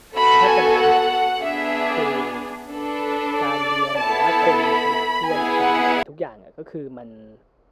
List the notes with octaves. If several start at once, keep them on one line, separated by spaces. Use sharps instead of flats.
B3 F#4 A4 B5
G#5
F#5
B3 D4 G#4 E5
D4 A4 B4
D5
B3 E4 A4 A5
B5
B3 E4 G#4 G#5
F#5